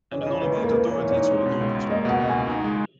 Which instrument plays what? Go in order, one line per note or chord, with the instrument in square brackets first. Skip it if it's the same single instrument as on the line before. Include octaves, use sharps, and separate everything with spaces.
[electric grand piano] E3 [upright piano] C#5
[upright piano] D#5
[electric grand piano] C#3 [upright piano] C#5
[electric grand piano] C#2 [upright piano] B4
[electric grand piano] A#3
[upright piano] A#4
[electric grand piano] A#3 [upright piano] B4
[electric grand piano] E3 [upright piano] C#5
[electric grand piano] G#2
[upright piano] C#5
[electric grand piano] D#4
G#3
B2
C#2
C#2
[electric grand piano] A#3 [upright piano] D#5
[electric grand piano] B2 [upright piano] F#5
[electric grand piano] C#2
[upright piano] G#5
[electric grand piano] C#2
D#4
G#3